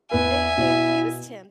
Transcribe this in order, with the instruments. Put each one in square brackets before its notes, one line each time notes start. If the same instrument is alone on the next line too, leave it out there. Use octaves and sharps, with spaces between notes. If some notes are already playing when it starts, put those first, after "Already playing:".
[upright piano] E2 B4 [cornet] E5 [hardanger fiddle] G#5
[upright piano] B2 [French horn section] E4